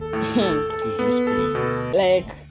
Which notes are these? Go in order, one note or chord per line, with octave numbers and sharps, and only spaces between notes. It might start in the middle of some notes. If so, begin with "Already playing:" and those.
Already playing: A4
A2
A4
A4
B3
A4
B2